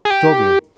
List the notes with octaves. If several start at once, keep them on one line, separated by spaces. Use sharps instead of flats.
G#4
G4